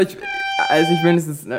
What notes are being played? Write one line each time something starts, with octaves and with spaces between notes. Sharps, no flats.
G5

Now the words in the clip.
ich, also ich will jetzt,